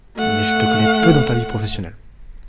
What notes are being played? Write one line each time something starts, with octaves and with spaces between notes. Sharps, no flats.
A3 F#5